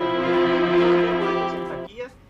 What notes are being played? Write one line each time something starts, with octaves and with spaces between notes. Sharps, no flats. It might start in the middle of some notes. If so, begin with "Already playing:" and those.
Already playing: F3 C4 E4
F4
F4
G4